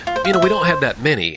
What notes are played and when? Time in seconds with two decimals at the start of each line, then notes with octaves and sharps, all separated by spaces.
0.07 F4
0.16 C5
0.25 F5
0.33 E5
0.42 C5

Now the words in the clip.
you know, we don't have that many.